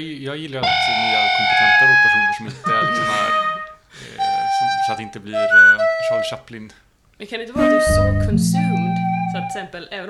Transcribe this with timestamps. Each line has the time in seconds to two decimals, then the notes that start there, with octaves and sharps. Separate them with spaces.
0.63 F5 F#5
1.48 G#5
2.65 D#5
4.19 G5
5.33 E5
5.50 F#6
5.78 E5
7.56 B3 D4 D#5
7.87 D1 G2
8.31 A#2 F3 A3
8.54 G5